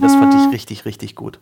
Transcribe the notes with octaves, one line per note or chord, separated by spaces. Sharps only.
C#4